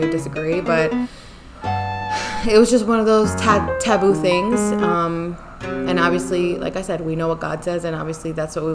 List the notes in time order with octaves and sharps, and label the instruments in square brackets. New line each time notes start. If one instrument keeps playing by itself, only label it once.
[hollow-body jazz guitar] E4
C#3
D#5
D4
A#3
A#4
B3
[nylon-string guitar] G2 F5 F#5 [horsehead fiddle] A5
[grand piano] F#2
E2
C5
G5
D#3
B5
G#3
G#4
[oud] C3 F#3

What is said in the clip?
would disagree, but it was just one of those ta- taboo things. Um, and obviously, like I said, we know what God says, and obviously that's what we